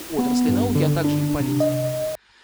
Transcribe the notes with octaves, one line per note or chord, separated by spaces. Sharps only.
B3
G2
D3
D4
C3
D#5